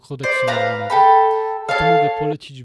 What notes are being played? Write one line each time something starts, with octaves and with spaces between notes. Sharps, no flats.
C5 D5
B4 F5 A#5
A4 G5 B5
A4 C#5 F5